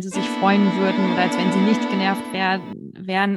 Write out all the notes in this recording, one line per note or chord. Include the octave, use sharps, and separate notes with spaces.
A#3 B3 D4 E4 A4